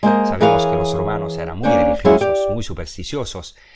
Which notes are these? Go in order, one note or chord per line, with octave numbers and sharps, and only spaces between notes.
G#3 A#3 C5 D#5
E3 G#4 A#4 B4 C#5 F5
A#3 C#4 D4 C5
F#3 G#3 C#4 E4 F4 G#4
G4 D5